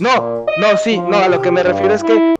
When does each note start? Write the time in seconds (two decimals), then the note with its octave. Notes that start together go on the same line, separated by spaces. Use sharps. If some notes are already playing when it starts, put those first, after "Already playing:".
0.15 A#2
0.47 D#5
0.92 F3
1.22 G4
1.63 G2
2.00 E4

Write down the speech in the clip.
No, no, sí, no, a lo que me refiero es que